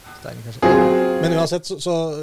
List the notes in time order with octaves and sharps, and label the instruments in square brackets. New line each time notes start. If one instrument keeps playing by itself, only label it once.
[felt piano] F#3 C4 F4 [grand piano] G#4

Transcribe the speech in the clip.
Steiring, kanskje. Ja. Ja. Men uansett, så, så